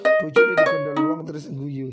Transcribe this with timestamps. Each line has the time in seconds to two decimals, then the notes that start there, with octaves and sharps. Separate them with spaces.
0.05 D#5
0.36 A#4
0.57 D#5
0.66 C#5
0.96 D#4